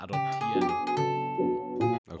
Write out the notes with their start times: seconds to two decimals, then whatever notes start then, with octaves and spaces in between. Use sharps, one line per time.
0.12 C#3 G4
0.41 G#4
0.55 F#3 B3 D4 F#4
0.61 G4
0.69 G#4
0.87 G#4
0.97 C#3 A4
1.38 F#3 B3 D4 F#4
1.80 A#2 G#4